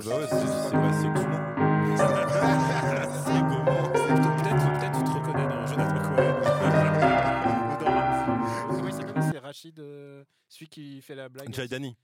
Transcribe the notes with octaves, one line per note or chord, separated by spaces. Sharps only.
D#5
G#1
G#2 D#3
G#1
G#2 D#3
G1 D5
F2 C3 D#3
G1
F2 C3 D#3
D2 C5
A#4
C3 D#3
D2
C3 D#3
G1
G2 D#3
G1 C5
D5
G2 D#3
D#5
C2 F5
A#2 G5
C2 G5
A#2
G#1
D#3